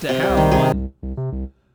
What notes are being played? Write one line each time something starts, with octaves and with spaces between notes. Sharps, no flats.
C3
G3
D#3
C3 G#4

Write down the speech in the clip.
to have one.